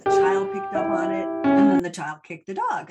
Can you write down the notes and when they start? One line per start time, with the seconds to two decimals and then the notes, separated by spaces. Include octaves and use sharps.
0.06 G4
0.75 E4
1.44 C#4